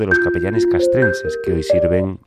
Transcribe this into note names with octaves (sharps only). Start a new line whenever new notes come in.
F4 G6
F4
F4
C5
G4 G6
A#4
G4
D5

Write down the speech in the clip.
de los capellanes castrenses que hoy sirven